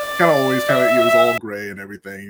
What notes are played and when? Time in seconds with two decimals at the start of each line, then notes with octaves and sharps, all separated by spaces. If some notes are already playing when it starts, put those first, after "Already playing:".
Already playing: D5
0.69 E5
0.99 E5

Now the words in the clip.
kind of always kind of you know, he's all gray and everything.